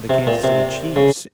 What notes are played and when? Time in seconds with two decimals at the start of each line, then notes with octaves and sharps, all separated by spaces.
0.10 C3
0.27 A#2
0.44 C3
0.96 C#3